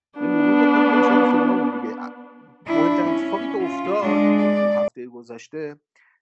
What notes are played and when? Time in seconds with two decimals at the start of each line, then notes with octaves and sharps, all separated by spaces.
0.19 B3 D4
2.66 D4 E4
3.05 C#4
3.63 F4
4.02 G#3 D4
4.39 D5